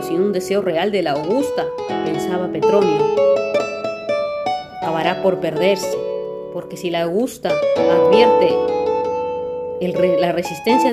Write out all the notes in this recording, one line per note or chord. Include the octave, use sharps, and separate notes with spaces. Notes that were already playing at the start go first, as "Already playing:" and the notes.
Already playing: C#3 E3 G#3 F#4
A4
G#4
A4
B4
G#4
G#2 E3 G#3 F#4
E4
F#4
A4
G#4
A4
C#5
E5
D5
E5
E5
D5
F#5
D2 D3 F#3 G#5
F#5
E5
A4
C#5
B4
D5
C#5
F#2 E3 B3 D4 B4
A4
F#4
G#4
A4
A4
C#5
G#5
E3 B3 A5